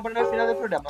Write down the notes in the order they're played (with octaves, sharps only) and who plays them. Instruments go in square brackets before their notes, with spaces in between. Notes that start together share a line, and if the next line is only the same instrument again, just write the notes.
[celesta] G4 A#4 C#5 G5 A5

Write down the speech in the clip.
a poner al final del programa.